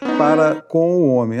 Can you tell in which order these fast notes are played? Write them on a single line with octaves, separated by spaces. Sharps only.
C#4 B3 D#4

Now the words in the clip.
para com o homem.